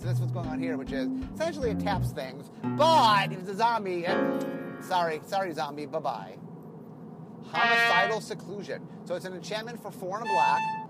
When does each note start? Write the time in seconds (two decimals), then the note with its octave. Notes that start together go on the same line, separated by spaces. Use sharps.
0.02 B2
0.43 C4
0.87 C4
1.22 G2
1.62 F2 C#4
1.92 B1
2.64 B2
3.10 D#2
4.07 F3 G#3 A#3 C4 C#4
7.55 A#3
10.25 A5